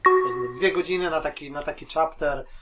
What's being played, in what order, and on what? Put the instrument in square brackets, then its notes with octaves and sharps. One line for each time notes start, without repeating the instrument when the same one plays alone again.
[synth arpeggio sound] F#4 A#6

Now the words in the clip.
powiedzmy dwie godziny na taki, na taki chapter